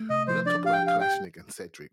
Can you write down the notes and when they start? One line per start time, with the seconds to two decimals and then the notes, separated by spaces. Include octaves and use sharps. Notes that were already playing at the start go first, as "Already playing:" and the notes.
Already playing: A3
0.10 C3 D#5
0.28 F3 C5
0.46 D4 D5
0.64 G4 F5
0.73 G5
0.82 G4 F5
1.01 G4 G5